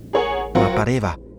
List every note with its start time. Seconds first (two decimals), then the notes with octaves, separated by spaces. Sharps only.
0.13 G#4 A#4 C#5 F#5 G#5
0.55 F#3 C4 F4 F#4 A#4